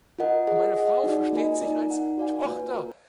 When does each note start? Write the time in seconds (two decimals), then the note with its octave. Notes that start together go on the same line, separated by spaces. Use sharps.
0.19 F4 A#4 D#5 F#5
0.47 G#4 D#5 F#5
0.76 G#4 D#5 F#5
1.04 D#4 F#4 D5
1.33 A#3 F4 A#4 D#5 G#5
1.61 D#4 A#4 D5
1.90 D#4 A#4 D5 F#5
2.17 F#4 D5 F5 G#5
2.46 A#3 F4 B4
2.74 F#4 A#4